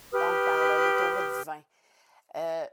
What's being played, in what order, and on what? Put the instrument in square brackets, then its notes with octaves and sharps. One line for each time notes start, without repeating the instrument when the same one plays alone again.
[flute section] G4 B4 D#6 F6